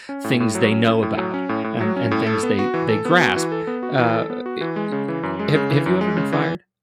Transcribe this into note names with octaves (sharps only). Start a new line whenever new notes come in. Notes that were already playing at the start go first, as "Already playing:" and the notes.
C#4
A2
A2
F#3
C#4
A2
A2
F#3
C#4
A2
A2
F#3
C#4
A2
A4
B3
F#4
E3
A4
B3
F#4
E3
A4
B3
F#4
E3
A4
B3
F#4
E3
G#3
C#3
E3
F#2
G#3
C#3
E3
F#2
G#3
C#3
E3